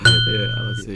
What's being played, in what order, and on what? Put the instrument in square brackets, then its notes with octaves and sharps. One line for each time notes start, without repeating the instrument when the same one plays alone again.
[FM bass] A#2 [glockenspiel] F#6 G7